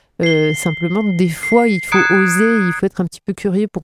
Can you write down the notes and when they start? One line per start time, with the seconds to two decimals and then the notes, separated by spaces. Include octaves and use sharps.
0.23 C7 G7
1.43 C7
1.92 A#5 D#6 F#6 G#6 C#7 D7